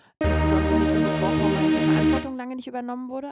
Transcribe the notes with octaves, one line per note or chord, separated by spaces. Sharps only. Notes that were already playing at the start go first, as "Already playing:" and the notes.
D#2 D#4